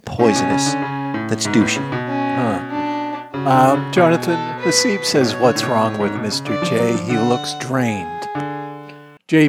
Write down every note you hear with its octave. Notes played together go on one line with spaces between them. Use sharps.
A2 C#4
B2
C#3
D3
C#3
A2
G#2 B3
A2
C#3
B2
C#4
D4
C#3 F#4
D3
D3
C#3
B2 G#4
A4
B4
A2
B2 C#5
D3
A2
B2
A2
G#2
B2
C#3
D3 D5
F3
F#3
F3
D3 F#5
G#4
D3